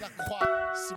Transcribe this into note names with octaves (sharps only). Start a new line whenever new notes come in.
F#5
F#4 E5 F#5